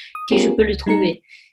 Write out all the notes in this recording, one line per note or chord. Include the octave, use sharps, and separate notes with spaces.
D#6
B3 C#4 F4 G4 G#4 A#4
C#2 A#6
G3 D#4 A#5 C#7